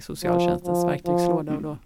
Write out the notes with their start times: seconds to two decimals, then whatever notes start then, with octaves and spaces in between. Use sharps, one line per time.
0.24 F3
0.65 F3
1.06 F3